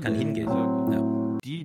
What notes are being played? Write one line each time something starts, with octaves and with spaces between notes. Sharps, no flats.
A2
F#3 C4
A2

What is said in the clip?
kann hingehen. Also, Ja. die,